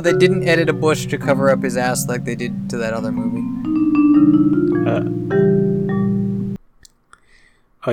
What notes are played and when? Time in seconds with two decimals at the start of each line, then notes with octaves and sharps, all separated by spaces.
0.07 C#3 F3 F#4
0.65 B2 F#3
1.23 C3 D#3 G3 C4
1.81 C#3 F3
2.39 A#2 G3
2.98 B2 F#3 B3
3.17 A#3
3.36 C4
3.56 A#2 F#3
3.65 D#4
3.76 D4
3.95 D4
4.14 C#3 E3 G3 D#4
4.34 E4
4.53 F4
4.73 A#2 F3
5.31 C#3 E3 G3 G4
5.89 A#2 G3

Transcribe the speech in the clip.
they didn't edit a bush to cover up his ass like they did to that other movie. uh Oh